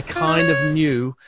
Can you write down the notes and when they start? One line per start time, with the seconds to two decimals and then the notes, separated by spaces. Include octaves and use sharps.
0.16 F4
0.27 D#4
0.39 C#5